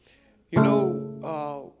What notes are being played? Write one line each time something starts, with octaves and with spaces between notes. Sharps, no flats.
C#3 A3 A4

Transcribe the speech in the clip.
You know, uh,